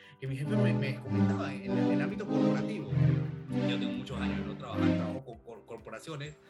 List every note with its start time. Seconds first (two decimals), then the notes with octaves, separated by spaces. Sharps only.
0.43 B2 G#3 D4
1.03 G#2 G3 D4
1.64 B2 G3 B3 D4
2.24 D3 G#3 C4 D#4
2.85 F2 C3 D#3
3.46 C3 G3 B3 D4
4.07 D#2 D3 G3
4.67 G2 F3 C4 D#4